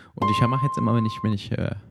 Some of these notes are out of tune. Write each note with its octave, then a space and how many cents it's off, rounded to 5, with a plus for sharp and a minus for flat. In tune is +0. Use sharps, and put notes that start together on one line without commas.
C6 +10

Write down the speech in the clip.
Und ich mache jetzt immer, wenn ich, wenn ich äh,